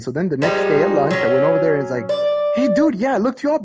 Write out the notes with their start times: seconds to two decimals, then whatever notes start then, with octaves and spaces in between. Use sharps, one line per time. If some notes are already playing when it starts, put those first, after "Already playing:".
0.42 F3 G3 G#3 D#4
1.11 F#3 C#4
2.09 D5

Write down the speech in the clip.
So then the next day at lunch, I went over there and it's like, hey dude, yeah, I looked you up.